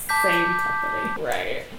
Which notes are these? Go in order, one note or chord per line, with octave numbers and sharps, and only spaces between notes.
A5 D6 G6 B6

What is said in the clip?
same company. Right.